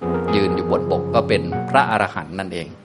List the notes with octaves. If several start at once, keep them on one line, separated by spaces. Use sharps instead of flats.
F2 F3 B3 G#4
A#4
G#4
F#2 C#3 F3
B2 F#3 A#3 F#5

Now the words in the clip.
ยืนอยู่บนบกก็เป็นพระอรหันต์นั่นเอง